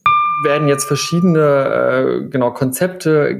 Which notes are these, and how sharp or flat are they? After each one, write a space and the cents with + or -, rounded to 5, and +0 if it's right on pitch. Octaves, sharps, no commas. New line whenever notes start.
D6 +25